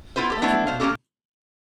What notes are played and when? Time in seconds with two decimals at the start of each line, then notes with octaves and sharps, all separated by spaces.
0.16 B3 E4 F4 B4 C5
0.30 G4 A4
0.42 A3 B3 D4 E4
0.67 B2 C5 F5
0.80 A#3 C#4 E4 G4 A4